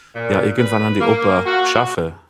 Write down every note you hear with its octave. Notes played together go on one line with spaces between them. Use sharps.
A#2
B4
A#3
F#4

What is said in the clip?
ja, irgendwann an die Oper schaffe.